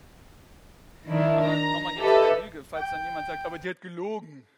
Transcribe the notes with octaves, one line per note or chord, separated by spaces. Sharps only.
D#3 D4 E4
A#5
G4 A4 B4 D#5 E5
G5